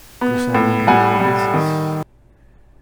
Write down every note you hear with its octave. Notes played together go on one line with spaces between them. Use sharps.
B3
A2
G3 F#5 G#5
G3
D#3